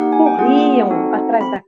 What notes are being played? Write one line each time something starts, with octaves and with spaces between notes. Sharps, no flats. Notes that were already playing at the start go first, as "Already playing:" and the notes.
Already playing: A#3 D#4 G4 F#5
G#5
G5
A#3 C#4 F4 G#4 F#5
C4 D#4 F#4 A4
C4 B5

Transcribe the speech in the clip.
corriam atrás da